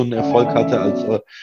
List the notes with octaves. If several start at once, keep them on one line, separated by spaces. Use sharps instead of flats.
D3 A3 C#4 F#5
G#5
E3 A3 C#4 E5
E5
B2 F#3 C#4 D5